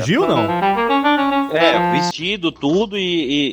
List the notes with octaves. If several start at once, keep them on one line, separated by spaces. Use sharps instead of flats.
E3
E3
F3
G3
A#3
C#4
D4
C#4
C#4
E3
F3